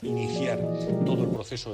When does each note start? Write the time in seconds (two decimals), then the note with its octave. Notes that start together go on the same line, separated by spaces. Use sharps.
0.03 A#3 F#4 G#4
0.33 F3 D5
0.60 A#2 E3 D#5
0.87 B2 F3 F#3 G#3 G4 A#4
1.01 D3 F3 F#3 A#3 C#4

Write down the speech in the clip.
iniciar todo el proceso